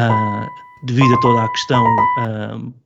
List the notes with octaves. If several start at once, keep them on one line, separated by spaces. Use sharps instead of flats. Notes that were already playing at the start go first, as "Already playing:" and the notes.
B5
C6
C6
B5
B5
A#5
B5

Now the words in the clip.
devido a toda a questão